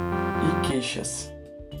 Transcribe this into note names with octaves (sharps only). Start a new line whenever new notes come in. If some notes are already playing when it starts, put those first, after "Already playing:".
Already playing: F2
G3
F2